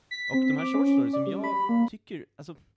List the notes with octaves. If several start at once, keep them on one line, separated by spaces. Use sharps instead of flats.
B6
C4
D6
C#4
D5
G3
B5
A#3